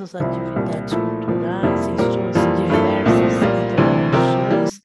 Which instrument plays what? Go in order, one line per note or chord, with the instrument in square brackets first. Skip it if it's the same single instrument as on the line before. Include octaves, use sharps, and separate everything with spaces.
[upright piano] C2 C3 F3 C4 E4
C2 A#2 G3
A#2 F3 A3 E4 A4
C2 A#2 F3
F2 C3 G3 A#3 E4
A#2 G3 C4 G4 A#4
F2 E3 G3 A#3 F4
G2 F3 A#3 E4 A4
C2 A#2 F3 A3 C4
A#2 G3 A#3 F4
D2 C3 E3 G3
C3 F3 C4 G4 A#4
E3 G3 A#3